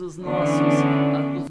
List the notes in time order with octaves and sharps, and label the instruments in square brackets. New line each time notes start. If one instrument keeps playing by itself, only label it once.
[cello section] D3 E3 B3 C#4 D4